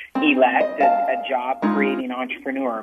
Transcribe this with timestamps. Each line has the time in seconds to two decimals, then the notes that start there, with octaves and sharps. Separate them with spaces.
0.15 C4
0.61 D#5
0.80 F5 A5
1.62 G#3 D#4 F4